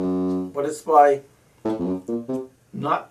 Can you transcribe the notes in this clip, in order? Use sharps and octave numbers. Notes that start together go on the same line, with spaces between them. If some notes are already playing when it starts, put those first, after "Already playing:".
Already playing: F#2
A2
F2
F#2
A#2
C3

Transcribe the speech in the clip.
But it's by not